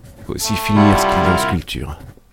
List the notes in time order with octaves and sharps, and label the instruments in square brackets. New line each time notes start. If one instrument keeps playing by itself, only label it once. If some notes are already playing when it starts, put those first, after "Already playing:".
[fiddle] A3
[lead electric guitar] C2 F#5 [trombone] G3 [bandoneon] E4 F4
[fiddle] A#4 F6